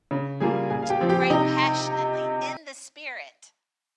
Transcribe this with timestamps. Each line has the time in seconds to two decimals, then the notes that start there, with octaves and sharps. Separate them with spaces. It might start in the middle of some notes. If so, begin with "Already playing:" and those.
0.11 C#3
0.40 G3 A#3 F4 G#4 G#5
0.70 A#2 G#4 G#5
0.82 F5
0.90 G4 G5
1.01 F3 C4
1.09 G4 G5
1.30 C3 D#4 D#5